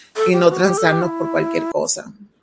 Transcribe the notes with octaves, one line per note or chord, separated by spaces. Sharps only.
A4
G4
F#4
G4
A4
G4
E4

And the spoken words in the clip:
y no transarnos por cualquier cosa,